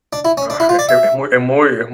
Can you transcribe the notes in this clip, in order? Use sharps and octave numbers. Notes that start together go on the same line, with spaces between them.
D4
E4
C#4
D4
E4
F4
D5
E5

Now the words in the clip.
ah, es que es muy, es, muy,